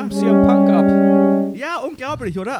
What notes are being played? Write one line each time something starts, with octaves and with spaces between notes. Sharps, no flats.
G3 G#3 C#4